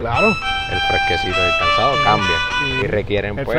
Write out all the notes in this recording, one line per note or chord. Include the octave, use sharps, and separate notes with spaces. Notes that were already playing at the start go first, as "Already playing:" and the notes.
E6
G5
G5
E5
D5
D5
B4
B4